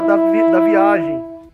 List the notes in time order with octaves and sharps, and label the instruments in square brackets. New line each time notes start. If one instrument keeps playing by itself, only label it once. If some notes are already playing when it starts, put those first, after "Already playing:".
Already playing: [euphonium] E4